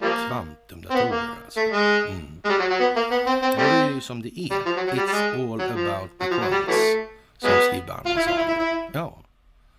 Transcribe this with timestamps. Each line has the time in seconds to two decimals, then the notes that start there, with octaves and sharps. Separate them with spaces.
0.01 F3 G3 A#3
0.90 C4
0.95 B3
1.10 A#3
1.56 A3
1.72 G#3
2.45 G#3
2.49 G3
2.59 F#3
2.70 F#3
2.80 B3
2.96 A#3
3.11 B3
3.27 C4
3.42 C4
3.58 G3 A3 C4
4.50 G3
4.66 F3
4.76 F#3
4.87 F#3
4.97 G3
5.08 G3
5.12 G#3
5.59 F#3
5.74 F3
6.20 F#3
6.31 F3
6.41 F#3
6.52 G3
6.67 E3 F#3 A3
7.44 F#3 G#3 B3
8.06 F4
8.17 E4
8.27 F4
8.37 E4
8.48 E4
8.58 E4